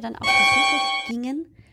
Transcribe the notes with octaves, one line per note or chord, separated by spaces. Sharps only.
G5 C#6